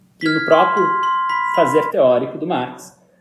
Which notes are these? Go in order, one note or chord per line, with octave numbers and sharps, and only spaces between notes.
B6
F6 G#6
C6
C6
C6
B5 B6
B5